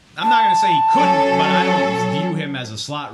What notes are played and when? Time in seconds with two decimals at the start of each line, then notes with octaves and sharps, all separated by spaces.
0.22 A5
0.97 F#3 C#4 A4